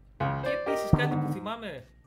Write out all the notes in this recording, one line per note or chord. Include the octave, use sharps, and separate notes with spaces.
C#2 C#3
C5 D5
G4 A#4 D#5
D3 D#3 B3
G#2